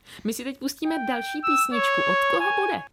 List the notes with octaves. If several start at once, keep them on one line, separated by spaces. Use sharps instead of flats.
G5
E6
C#5
G#5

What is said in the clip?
My si teď pustíme další písničku. Od koho bude?